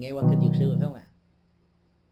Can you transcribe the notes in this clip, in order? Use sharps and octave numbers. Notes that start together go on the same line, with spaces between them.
B2 D#3 F#3